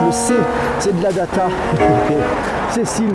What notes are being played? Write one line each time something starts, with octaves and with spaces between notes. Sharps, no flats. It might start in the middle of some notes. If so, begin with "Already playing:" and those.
Already playing: A#3 C#5 F#5 A#5
B3
A#3
F#3
A#3
D#4 G#4 D#5 F#5
B3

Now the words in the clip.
le sait, c'est de la data. Cécile